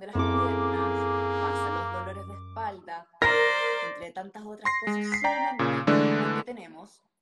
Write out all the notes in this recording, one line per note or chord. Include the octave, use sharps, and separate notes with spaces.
F#2 A#3 C4 E4 G#4 A4 D6
A#4 C5 D5 A#6
C6 A#6 C7
G#3
B6 C7
D5 G5 A#5
A#2 C#3
D3 E3 G#3 A3 D4